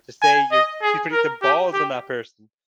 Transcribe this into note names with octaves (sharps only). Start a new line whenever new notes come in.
G#5
D#5
G#4
A#4
G4
G4